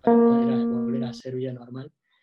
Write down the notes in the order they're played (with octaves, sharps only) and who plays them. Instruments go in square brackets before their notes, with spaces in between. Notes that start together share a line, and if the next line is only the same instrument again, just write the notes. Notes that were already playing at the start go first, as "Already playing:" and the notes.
[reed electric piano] A#3